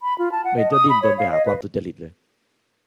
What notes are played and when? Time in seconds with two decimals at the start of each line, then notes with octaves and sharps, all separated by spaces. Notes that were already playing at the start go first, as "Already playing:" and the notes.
0.01 B5
0.19 F4
0.32 A5
0.44 F#5
0.57 D#5
0.72 D#6
0.89 B5
1.02 C#5
1.18 F5
1.31 D#5
1.46 B4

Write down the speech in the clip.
ไม่เห็นจ้าดิ้นตนไปหาความสุจริตเลย